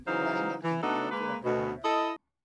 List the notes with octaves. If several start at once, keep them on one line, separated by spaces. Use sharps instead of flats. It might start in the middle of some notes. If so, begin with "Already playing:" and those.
C#3 E3 F#3 D#4 C5 F5
E3
A3 B3 D4 D#4 F#4 A4
G#3 A#3 B4
D2 B2
E4 A4 D#5